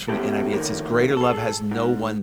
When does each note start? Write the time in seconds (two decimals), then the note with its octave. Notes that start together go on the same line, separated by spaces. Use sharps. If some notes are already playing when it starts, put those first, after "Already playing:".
0.08 B2 C#4 E4 G4 A4
0.52 D#3 F3 A3 A#3
1.17 G#4 A4
1.71 G#2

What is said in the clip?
from the NIV, it says, Greater love has no one